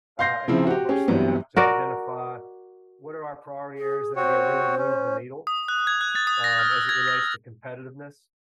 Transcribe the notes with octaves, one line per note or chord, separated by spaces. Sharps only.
F5 C6 G6 A#6 C7
C#3 F3 C4 E4
F#4 G4
C#4 G4 G#4
G2 E3 F#3 G3 B3 C4
F#4 A#4 D5
G#4
C4 F#4 C5 C#5
C#4
D#6
F#6
G#6
F#6
A6
D#6
A#6
F6
E6
G#6
A#6